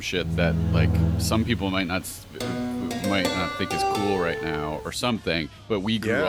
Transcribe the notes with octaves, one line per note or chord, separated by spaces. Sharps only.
E2 G#2
B2
A#3
C5
D4
G4
A4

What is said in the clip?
shit that like some people might not might not think is cool right now or something but we grew Yeah.